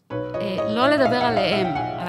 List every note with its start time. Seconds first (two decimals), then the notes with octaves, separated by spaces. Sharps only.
0.10 B1 B4 C#5
0.34 F3 C#5 D#5
0.58 A2 C#5 D#5
0.81 A2 D5 E5
0.98 E5
1.05 B1 D#5 F5
1.21 E5 F#5
1.29 B1
1.36 D#5 F5
1.52 B1 E5 F#5
1.65 G5
1.75 B1 F#5 G#5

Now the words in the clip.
לא לדבר עליהם, על